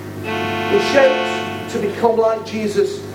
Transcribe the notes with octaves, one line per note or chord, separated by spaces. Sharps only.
A3 F4 F#4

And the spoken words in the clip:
We're shaped to become like Jesus